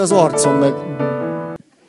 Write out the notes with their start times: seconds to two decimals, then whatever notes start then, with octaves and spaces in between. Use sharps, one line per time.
0.10 D3 E4
0.21 E4
0.33 A3 A4 D5
0.44 B4 E5
0.55 D3
0.77 A3
0.99 B3 A4 D5
1.21 E3